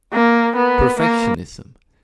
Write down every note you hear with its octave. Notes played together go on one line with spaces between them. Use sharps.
A#3
B3
A#3